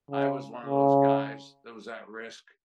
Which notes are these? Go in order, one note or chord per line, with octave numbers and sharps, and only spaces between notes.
C#3
C#3